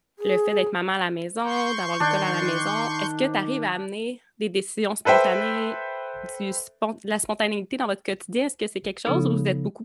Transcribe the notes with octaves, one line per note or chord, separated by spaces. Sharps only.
G#4
C6 C#6 G6
D#3 D4 G5
A4 B4 C5 E5 G5
C#3 F3 B3 D#4 A4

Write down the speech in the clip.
le fait d'être maman à la maison, d'avoir l'école à la maison, est-ce que tu arrives à amener des décisions spontanées, du de la spontanéité dans votre quotidien? Est-ce que c'est quelque chose ou vous êtes beaucoup